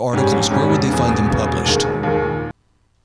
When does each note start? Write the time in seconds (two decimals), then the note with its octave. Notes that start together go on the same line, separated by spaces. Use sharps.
0.13 G#2 G3 C#4 G4
0.32 A#1
0.51 G#2 G3 C#4 G4
0.69 E1
0.88 E2 C#3
1.08 E1
1.26 E2 C#3
1.46 E1
1.65 D#2 D#3 G#3
1.84 E1
2.03 D#2 D#3 G#3
2.22 A#2